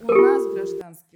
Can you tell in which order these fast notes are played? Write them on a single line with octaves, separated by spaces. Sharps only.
A#4 A4 G4 F4